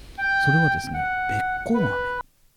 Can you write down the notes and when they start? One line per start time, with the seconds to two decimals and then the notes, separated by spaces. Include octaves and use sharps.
0.18 G5
0.94 F#5
1.74 B4